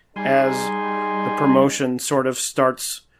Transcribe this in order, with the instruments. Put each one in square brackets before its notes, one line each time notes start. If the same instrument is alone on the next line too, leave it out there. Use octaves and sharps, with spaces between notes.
[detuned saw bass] G3 [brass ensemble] D#4 G#4 [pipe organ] G#5 C6